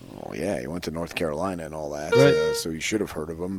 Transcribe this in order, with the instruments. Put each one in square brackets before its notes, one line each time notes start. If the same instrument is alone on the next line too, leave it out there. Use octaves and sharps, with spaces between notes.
[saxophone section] A#4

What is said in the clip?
Oh yeah, he went to North Carolina and all that, right. uh, so you should have heard of him.